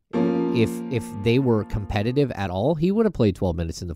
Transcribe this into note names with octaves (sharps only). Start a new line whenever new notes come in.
F3 A#3 C#4